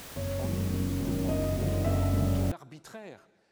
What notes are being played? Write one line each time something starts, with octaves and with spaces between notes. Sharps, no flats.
F#1 C#5
F#2 D#3
F#1
F#2 D#3
F#1 D#5
F#2 D3
F#1 E5
F#2 D3